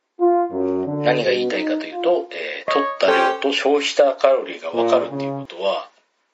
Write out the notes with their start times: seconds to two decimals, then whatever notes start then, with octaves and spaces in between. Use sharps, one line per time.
0.20 F4
0.52 F#2
0.87 D3
1.22 B2
1.51 D#4
1.93 F4
2.68 C#5 D#5
3.08 C#4 G4 A4 C5 G5
4.73 A#2
5.10 C#3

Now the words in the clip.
何が言いたいかというと、えー、取った量と消費したカロリーがわかるっていうことは、